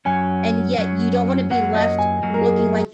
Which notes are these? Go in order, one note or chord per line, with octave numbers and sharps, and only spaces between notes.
F#2 F#3 C#4 G#5
F#2 F#3 C#4
F#2 F#3 A#3 F#5
D#5
G#5
F#2 F#3 A#3
A#4
G#4
G#4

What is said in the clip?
And yet you don't want to be left looking like